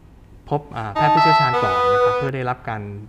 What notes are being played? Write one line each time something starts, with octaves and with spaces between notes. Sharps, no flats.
D#4 A5
E5
B3 B4